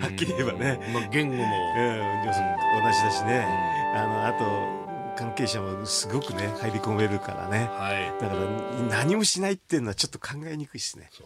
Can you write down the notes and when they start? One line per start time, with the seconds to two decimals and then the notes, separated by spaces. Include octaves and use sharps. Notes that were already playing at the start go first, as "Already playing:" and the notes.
0.24 G2 D3 A3 C5
0.53 G4
1.40 G2 G3 A5
1.98 A5
2.26 G5
2.55 C3 E3 G3 A5
3.13 G5
3.42 A5
3.71 G2 D3 G3
4.87 A2 G3 G5
5.44 D5
6.02 G2 G3 A4
6.31 E4
6.60 G4
7.18 G2 G3
8.33 A2 G3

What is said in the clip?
はっきり言えばね。まあ、言語も、うん、同じだしね、あの、あと、関係者もすごくね、入り込めるからね。はいだから、何もしないっていうのはちょっと考えにくいですね。